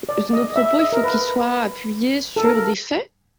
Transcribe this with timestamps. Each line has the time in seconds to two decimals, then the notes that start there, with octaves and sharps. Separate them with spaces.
0.09 D5
0.33 D#5
0.56 E5
0.79 D#5
0.93 A#4
1.03 B4
2.36 A4
2.44 A#4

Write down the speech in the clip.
nos propos, il faut qu'ils soient appuyés sur des faits,